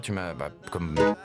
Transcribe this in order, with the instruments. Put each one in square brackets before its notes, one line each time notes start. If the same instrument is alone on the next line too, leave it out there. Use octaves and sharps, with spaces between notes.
[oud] G#3 D#4 [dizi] B4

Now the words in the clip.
tu m'as, bah, comme